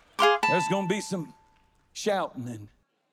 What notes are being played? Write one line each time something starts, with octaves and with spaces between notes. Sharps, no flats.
G#4 F5 C6 D6
A5 B5